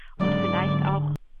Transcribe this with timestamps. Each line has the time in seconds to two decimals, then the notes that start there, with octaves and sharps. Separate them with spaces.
0.20 G#2 D3 F#3 G#3 A#3 D5